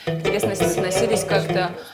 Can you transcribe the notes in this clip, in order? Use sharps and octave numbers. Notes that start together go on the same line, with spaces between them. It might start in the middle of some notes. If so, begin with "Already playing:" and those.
E3
G3 D4 A4 D5
A2
F3 A3 E4 B4
D2
C3 G3 C4
G2
E3 A3
F3